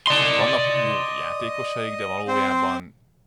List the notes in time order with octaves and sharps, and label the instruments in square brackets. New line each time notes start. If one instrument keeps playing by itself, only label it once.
[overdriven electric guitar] D5 C6 [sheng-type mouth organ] D#5
[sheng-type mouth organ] C4 C5